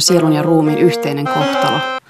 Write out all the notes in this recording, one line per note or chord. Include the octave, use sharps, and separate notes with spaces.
F3
E3
F3
A#3
C4
C#4
C4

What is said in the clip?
sielun ja ruumiin yhteinen kohtalo.